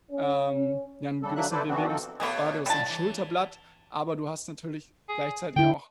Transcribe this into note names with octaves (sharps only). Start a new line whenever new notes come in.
C#4
C#3 G3 A4
D3 F#3 A#3 D4 E5 F#6
E4 A4 B4 C5 D5
E3 B3 C4 D4 F#4
D#3 F3 C4 A4
B2 A3 B3 G#4 C#5
A#2 G3 E4 A5
E3
G#4
D3 E4 G5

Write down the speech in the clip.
ähm, ja, einen gewissen Bewegungsradius im Schulterblatt, aber du hast natürlich gleichzeitig auch